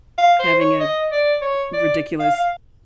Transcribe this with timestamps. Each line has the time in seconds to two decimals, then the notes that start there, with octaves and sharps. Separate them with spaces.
0.18 F5
0.39 C5
0.60 C#5
0.80 D#5
1.12 D5
1.42 C#5
1.73 D5
2.19 F5
2.34 F5